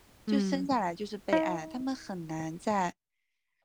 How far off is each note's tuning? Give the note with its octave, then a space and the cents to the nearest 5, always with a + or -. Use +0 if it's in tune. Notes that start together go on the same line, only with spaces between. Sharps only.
D#4 +40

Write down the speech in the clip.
就生下来就是被爱，他们很难在